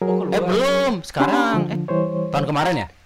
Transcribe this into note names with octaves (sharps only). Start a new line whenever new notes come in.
F#3 G#4 A#4
C#4 D4 G4 G#5 B5 C6
D3 F3
E3 G3 C5 C#5
A#5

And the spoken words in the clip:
Oh, keluar. eh belum, sekarang. Eh, tahun kemarin ya?